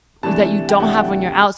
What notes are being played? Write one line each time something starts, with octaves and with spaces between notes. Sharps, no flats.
C3 E3 A3 D4 A5
G5
C3 E3 A3 D4 F#5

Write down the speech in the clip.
that you don't have when you're out?